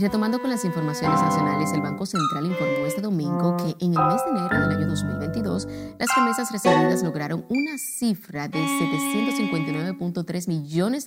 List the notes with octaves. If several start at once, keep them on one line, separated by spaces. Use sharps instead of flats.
B3
G2 C3 F5 G5 C6 E6
D#6 E6
D4 C5
F3
C5 F#5 G5 B5 D#6 E6
G1 F6 A6
G5 C6 E6 F6
B3 F#4 C#5 A5 A#6
D7
C#4 C#6